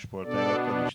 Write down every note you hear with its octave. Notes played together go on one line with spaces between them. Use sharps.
B2 B3 D4 A4 D5